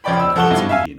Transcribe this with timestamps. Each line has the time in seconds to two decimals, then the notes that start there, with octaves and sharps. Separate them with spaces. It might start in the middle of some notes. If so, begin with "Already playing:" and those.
0.04 C#2 F3 C#4 D5 G5 B5
0.20 E6
0.36 F3 A4 F#5 C#6 G7
0.50 G2 B2 E4 F4
0.69 E5 F5 G#5